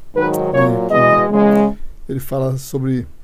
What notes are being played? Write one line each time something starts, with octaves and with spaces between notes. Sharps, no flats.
G#2 D#3 F#3 B4
A#2 F#3 C#5
E2 B2 G#3 D#5
E2 C#3 G#3